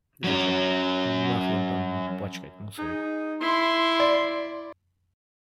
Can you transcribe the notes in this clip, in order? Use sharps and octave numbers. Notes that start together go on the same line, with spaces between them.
F#3 C#4
D#4 G#4
E4 C6
D5